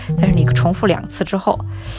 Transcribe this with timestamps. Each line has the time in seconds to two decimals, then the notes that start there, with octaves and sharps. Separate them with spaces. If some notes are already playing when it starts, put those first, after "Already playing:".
0.09 D#3
0.17 E3
0.26 D#3
0.35 B2